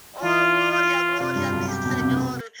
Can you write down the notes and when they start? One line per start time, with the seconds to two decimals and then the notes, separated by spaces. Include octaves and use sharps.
0.22 E3 E4 F4
0.71 F4
1.20 C3 C4 F4
1.35 G2 G3
1.52 B1 B2
1.68 G4
1.85 B1 B2
2.01 C2 C3
2.17 B2 B3